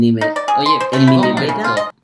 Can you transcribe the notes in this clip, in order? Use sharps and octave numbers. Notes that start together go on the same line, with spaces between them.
D#4
D5
G#4
C6
C5
A3
E4
D#4
D4
C#3
F4
D#5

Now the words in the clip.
mi me- Oye, En mi nevera- muerto.